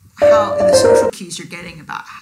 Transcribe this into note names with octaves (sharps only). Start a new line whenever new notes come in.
D5
D5
C5
A#4